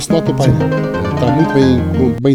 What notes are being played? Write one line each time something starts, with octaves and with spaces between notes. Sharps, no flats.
G#3
C3
D#3
C4 A#4
C5
G#3
D5
F2 C5
D5
D3
D#5
D4 F5
G5
G#3
G5
F2 G#5
D#3
A#3